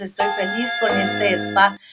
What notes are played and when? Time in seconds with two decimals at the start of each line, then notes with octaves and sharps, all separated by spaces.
0.20 G#4 F5 G5 A5 G#6 A6
0.89 G#2 B3 F#4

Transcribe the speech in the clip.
estoy feliz con este spa